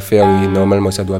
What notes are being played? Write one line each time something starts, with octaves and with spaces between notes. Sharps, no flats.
G3 G#5